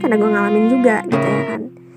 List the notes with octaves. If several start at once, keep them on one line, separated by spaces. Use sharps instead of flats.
F4
A2 C#3 A#4 E5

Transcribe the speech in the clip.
karena gue ngalamin juga gitu ya kan.